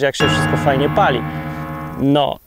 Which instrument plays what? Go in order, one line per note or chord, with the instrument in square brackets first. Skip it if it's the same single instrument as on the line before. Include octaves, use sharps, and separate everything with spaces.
[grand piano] G1 D#2 E6 G#6 F7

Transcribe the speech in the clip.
jak się wszystko fajnie pali. No,